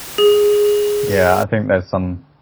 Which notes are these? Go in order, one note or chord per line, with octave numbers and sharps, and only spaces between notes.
G#4